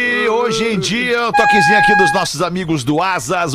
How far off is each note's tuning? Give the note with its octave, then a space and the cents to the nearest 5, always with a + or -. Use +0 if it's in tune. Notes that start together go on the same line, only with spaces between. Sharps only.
G#5 -15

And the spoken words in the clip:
Hoje em dia, o toquezinho aqui dos nossos amigos do Asas.